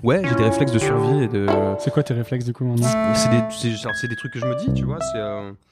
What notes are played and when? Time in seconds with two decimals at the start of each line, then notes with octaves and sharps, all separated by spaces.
0.24 C#4 E4 F4 C#5
0.81 D3 G4
1.48 E4 F#4 A4 D5
2.82 A3
3.89 G#6
4.42 D5
4.67 C2
5.01 E5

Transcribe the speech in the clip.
Ouais j'ai des réflexes de survie et de C'est quoi tes réflexes du coup maintenant? C'est des c'est genre, c'est des trucs que je me dis tu vois c'est euh,